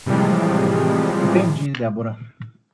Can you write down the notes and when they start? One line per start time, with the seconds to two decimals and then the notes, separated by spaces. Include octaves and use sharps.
0.06 A2 C3 E3 F3 G3 G#3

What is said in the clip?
Entendi, Débora.